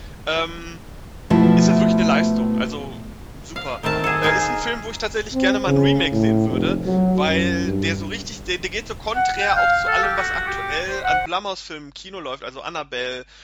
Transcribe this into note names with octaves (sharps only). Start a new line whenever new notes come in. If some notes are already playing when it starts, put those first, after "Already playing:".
B2 F3 A3 E4
F5
D#3 A3 C4 A5
G#4 A4
D#4 F4 G#4 G#5
C4
C#3
A2
F1
F#3
F#2
G2
F#5
G5
F5
A4
G4
F#4
G4
C5
F#5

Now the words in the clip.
ähm, ist das wirklich eine Leistung. Also super. Äh, ist ein Film, wo ich tatsächlich gerne mal ein Remake sehen würde, weil der so richtig, der, der geht so konträr auch zu allem, was aktuell an Blumhouse-Filmen im Kino läuft, also Annabelle